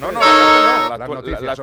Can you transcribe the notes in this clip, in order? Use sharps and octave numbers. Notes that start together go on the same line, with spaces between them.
D#4 A4 A#4 C#5